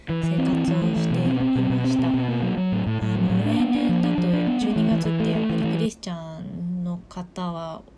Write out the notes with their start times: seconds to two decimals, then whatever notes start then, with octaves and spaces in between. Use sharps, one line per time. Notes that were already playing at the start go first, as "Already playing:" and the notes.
0.09 E3
0.23 E3
0.38 C4
0.53 E3
0.68 E3
0.82 A3
0.96 E3
1.11 B2
1.26 C4
1.40 C4
1.55 B2
1.70 B2
1.84 C4
1.99 B2
2.14 B2
2.28 A#3
2.42 F#3
2.57 F#3
2.72 A2
2.87 A2
3.02 A2
3.15 F#3
3.30 A2
3.46 D4
3.60 B3
3.75 D4
3.89 F3
4.03 D4
4.18 F3
4.33 D4
4.47 B3
4.61 A3
4.76 E3
4.91 E3
5.05 E3
5.20 A3
5.35 A3
5.49 E3
5.64 E3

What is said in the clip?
生活をしていました。あの例年だと12月ってやっぱりクリスチャンの方は